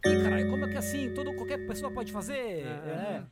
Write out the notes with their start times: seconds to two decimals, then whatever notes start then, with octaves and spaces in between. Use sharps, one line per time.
0.03 F#2 G#3 F#4 D5 A6 A#6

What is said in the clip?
Ih, caralho, como é que assim? Todo, qualquer pessoa pode fazer? É.